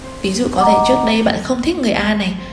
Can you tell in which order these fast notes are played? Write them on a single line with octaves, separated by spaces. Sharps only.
F#5 D6 A#5 D#5